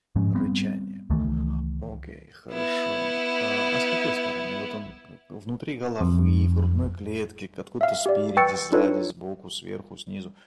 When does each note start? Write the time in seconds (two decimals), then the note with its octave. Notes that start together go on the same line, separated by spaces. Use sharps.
0.16 G#2 F3 G#3 C#4
0.35 G3 B3 C4
1.10 C#2 D#3 E3 A3
2.51 B3 E4
6.00 F2
7.81 E5 F5
8.06 G4 D5
8.37 B4 G5 C#6 E6 A6 C#7
8.72 D4 D#4 F4 A4 B4 C#5